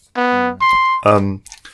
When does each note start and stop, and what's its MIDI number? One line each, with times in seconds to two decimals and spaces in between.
0.17 0.51 59
0.61 0.99 84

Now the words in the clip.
hm. ähm,